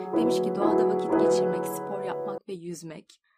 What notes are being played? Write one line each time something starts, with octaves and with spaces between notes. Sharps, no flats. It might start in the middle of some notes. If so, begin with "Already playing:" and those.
Already playing: F#3 G#4
F#3 E4 G#4 B4
F#3 E4 G#4 B4
F#3 E4 G#4 B4